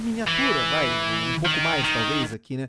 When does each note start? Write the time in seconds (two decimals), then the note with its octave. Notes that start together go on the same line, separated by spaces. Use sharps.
0.28 E3
1.45 D#3
1.84 D#3